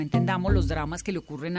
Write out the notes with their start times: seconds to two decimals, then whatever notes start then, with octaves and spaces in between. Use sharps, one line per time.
0.14 C3 A#3
0.48 A1 F#2